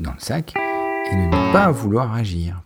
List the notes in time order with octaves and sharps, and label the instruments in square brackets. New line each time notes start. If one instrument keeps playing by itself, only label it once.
[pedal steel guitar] E4 G4
[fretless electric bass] F#2 [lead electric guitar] A2 [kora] C#4 A4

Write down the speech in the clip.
dans le sac et de ne pas vouloir agir.